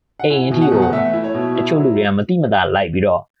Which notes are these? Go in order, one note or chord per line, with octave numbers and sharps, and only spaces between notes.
F#5
E4 G#5
B2
F#5
E2
F#5
A3 E5
E4
C#5
B2
E4
F#3